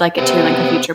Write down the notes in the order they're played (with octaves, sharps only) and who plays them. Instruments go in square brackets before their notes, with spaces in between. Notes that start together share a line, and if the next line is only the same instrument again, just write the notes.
[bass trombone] C3 [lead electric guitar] B3 C4